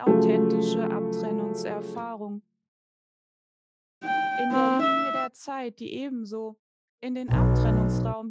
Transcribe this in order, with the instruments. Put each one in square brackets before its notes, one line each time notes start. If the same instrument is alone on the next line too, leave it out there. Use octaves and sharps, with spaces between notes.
[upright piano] C#3 F3 F#3 A3
[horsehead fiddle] G5
C4
E5
[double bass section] B1